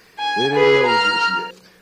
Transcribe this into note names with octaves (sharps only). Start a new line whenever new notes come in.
G#5
G#4 B4
A#5 F6